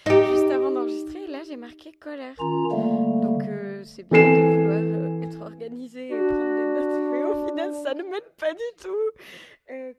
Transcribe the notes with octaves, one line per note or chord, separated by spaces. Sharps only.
D#4 G4
D#3 C#4 F4 A#5
D3 G3 A3 A#3
E3 C4 A4 G#5 C7 E7
D4 F#4